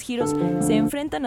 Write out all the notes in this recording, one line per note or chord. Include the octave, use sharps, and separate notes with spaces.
D3 A4
F3
D2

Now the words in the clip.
giros se enfrentan